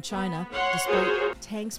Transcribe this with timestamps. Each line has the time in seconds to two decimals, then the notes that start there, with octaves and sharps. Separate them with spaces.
0.10 B3
0.52 C#5 F#5 C6
0.87 F4 F#4 G#4 A#4 C5 C#5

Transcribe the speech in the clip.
China despite tanks